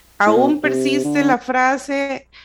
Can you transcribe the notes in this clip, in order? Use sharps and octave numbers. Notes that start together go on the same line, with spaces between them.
A2
B2
C3
D3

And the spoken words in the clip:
aún persiste la frase,